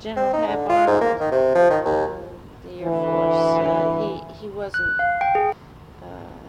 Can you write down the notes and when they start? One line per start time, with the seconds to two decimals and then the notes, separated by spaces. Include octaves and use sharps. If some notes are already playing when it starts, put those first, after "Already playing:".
0.16 C4
0.33 D#4
0.48 D3
0.69 F4
0.87 G#2
1.01 A#3
1.20 D#3
1.32 C3
1.55 F3
1.70 D#3
1.85 D#2
2.82 D2 E3
4.74 F#6
4.99 F5
5.21 G5
5.35 G#4